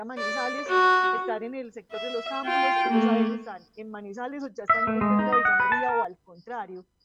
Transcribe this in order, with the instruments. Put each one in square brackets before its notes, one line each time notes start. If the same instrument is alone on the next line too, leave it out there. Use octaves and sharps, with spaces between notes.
[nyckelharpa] D5
F#4
[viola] E5
F4 G5
A3 A#3
[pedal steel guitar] E5
A3
G#3
D#4
D#5
F#5
B4
A5
A#4